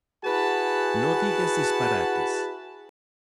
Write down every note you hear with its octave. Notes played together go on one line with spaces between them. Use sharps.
E4 F#4 G#4 B4 F#5 A5